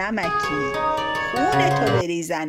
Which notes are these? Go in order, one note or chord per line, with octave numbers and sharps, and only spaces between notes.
G#4
C#5
D#4
D5
C#5
F#4
C#3
C5
A#2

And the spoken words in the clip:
نمکی خون تو بریزن